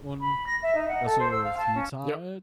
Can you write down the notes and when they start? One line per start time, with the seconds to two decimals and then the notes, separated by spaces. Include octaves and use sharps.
0.21 B5
0.47 A#6
0.62 E5
0.75 D#4
0.88 F#5
1.06 A4
1.19 C5
1.31 E6
1.44 F5
1.58 A5
1.75 C#4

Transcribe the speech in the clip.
und dass eine Vielzahl